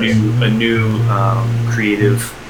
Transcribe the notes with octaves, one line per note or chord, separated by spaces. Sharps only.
A2
A#2
B2
A2
A#2
A#2
A#2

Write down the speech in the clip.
new, a new um, creative,